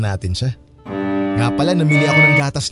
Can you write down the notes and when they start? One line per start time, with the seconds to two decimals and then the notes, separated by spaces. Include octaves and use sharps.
0.86 G2
1.89 D#3 D#4 D5 C#7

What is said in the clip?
natin siya. Nga pala, namili ako ng gatas